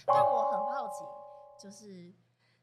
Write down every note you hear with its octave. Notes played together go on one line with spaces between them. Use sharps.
C#5 D5 G5 G#5 C6 C#6